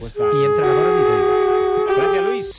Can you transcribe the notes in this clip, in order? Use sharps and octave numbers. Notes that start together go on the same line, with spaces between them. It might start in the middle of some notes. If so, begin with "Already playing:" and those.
G#4
F#4
G4